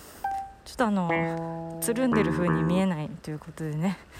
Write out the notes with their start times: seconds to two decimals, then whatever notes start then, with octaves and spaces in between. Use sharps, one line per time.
0.24 G5
1.09 E3
2.12 D#2
2.47 D#2